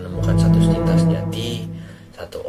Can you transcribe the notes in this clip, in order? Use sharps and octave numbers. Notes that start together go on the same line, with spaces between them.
G#1 E3